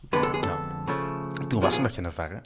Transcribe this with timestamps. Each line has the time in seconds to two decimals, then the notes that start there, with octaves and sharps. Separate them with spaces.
0.13 F2 D3 G#3 B3 B4
0.23 A4
0.34 G#4
0.43 A4
0.88 C#3 F3 A3
1.62 A2 F3 B3 F4 G#4
1.73 G#4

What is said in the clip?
Ja. Toen was er nog geen VAR.